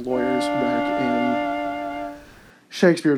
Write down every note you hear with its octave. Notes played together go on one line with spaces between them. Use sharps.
D4 F5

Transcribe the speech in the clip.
lawyers back in Shakespeare